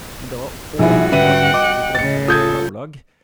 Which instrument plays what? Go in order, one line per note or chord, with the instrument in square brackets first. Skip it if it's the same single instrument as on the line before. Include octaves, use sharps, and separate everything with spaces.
[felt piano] A#1 E4 [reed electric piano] B2 F3 D#4 [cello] G3 F#4 [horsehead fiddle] G#4
[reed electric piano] G#2 D3 C#4 [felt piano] B4 E5 D#7 [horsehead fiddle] F#5 G5
[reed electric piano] D#5 [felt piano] D6
[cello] A2 C#3 [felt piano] A6 C#7
[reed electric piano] F4 [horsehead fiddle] A4 [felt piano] D#6 G6 G#6